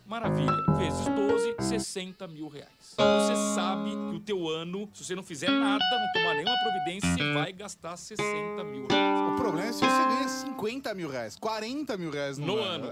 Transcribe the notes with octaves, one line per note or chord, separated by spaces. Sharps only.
G#1
E6
F1
C#4
A#4
C2
G#3 C#4
C#4
F#5
A4
F#5
F2
D3
G#3
G3 D4
C4 C5 G#5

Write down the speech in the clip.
Maravilha. Vezes 12, 60 mil reais. Então você sabe que o teu ano, se você não fizer nada, não tomar nenhuma providência, você vai gastar 60 mil reais. O problema é se você ganha 50 mil reais, 40 mil reais no, No ano,